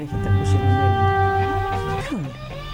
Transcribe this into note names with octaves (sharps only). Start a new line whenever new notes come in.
F#1 G2 G4